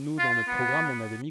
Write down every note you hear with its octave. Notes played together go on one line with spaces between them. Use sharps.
F4
B3